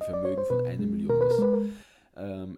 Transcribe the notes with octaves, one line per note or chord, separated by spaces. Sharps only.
D#5
D5
C#5
C5
B2 B4
G#3
B2 A#4
B4
A#4
G#3 B4
A#4